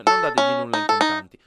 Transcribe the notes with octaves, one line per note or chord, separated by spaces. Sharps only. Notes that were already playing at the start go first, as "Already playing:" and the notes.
A4
C#4
D#4
A4
D#4